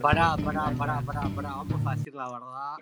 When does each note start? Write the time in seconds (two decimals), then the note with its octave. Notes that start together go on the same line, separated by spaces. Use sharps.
0.12 F#2 E3
0.37 D#1 C#2 G3 D4
0.65 D1 B2
1.12 G#1
1.25 F#2 D4
1.69 A2 D3 D#3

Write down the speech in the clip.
Pará, pará, pará, pará, pará. Vamos a decir la verdad.